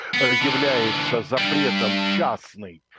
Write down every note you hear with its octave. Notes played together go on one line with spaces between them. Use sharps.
B3
D3 E3
G2 G3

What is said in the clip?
э, является запретом частной